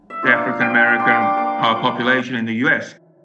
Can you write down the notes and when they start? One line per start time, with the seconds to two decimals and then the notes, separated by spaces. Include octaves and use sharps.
0.10 E5
0.22 A#3 D4 F4
0.35 F5
0.61 F3 G5
0.99 A#3 D4 F4 C6
1.10 D6
1.22 C6
1.37 A#3 D6
1.63 D6
1.76 F4